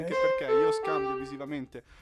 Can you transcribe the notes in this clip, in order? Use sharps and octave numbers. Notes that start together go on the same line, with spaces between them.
C5
A4
G4